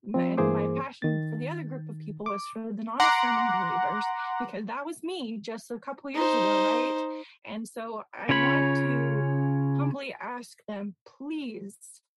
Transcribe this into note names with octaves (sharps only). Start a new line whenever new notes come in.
F3 C4
G2 E3 A#3 G#4 C5 D6
D#3 A6
D6
F#5 A#5 C6 D6
D#4 C5
C#3 C#4 F4 C#5 B5